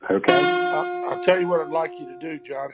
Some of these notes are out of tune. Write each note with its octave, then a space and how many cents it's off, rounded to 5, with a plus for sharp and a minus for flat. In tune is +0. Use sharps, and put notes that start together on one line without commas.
F4 +35